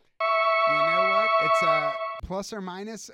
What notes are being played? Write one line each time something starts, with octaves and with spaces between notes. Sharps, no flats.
E5 C#6